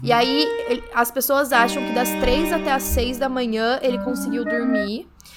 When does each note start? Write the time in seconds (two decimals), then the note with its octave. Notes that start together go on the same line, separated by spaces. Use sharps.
0.20 A#4
1.51 G3 D#4
3.86 G3
4.06 C#4
4.27 D4
4.46 D#5
4.58 C4
4.72 D#5